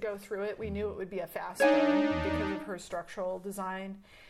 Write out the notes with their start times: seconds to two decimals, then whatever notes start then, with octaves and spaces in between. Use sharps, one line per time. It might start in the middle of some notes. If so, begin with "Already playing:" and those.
1.60 D4 D#4 C#5 G#5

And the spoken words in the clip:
go through it. We knew it would be a fast burn because of her structural design,